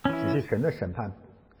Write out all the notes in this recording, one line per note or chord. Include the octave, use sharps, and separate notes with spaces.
E3 C#4 E4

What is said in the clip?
只是神的审判